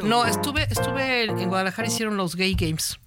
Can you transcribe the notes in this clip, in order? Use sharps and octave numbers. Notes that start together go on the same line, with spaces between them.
G2 F3 G#3
A#2 F3 A#3 C5
A#2 F3 A#3
A#2 F3 A#3 F5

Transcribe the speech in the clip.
¿O No, estuve, estuve en Guadalajara, hicieron los Gay Games.